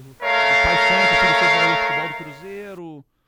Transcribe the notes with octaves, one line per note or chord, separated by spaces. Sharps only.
A3 A#4 C#5 F5